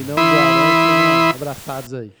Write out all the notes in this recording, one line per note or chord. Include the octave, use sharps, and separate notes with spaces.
E3 E4 E5 B5 C6 D#6